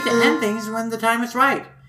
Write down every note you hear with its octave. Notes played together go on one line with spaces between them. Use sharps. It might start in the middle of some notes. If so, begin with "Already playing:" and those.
Already playing: F4
A#3